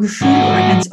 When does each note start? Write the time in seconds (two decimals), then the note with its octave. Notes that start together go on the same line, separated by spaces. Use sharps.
0.21 G#2 F#4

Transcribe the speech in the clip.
Gefühl oder ganz